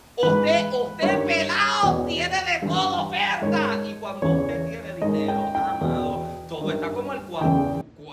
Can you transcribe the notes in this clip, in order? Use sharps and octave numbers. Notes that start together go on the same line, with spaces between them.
G#2 E3 B4
G2 D#3 C#5
E2 B2
G2 E3
G#2 D#3 C#5
E2 C#3 E3 C#5
G#2 D#3 D#5
G5
G5
E2 B2
G2 D#3
E2 C#3 E3 G5